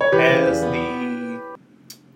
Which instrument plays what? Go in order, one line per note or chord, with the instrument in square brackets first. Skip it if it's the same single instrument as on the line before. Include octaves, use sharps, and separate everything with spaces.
[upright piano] C#5
[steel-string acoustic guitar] E3 [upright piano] G4 B4
[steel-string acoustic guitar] C#3
E2
B3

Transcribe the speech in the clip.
as the